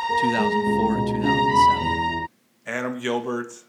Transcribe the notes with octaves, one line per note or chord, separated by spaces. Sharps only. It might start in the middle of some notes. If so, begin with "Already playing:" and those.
Already playing: A#5
A#3
G#3
C#2
B2
C#3 A#5
E1 B5
E2 A#5
E4